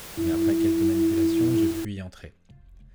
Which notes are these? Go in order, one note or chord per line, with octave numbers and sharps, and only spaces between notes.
F#2 E4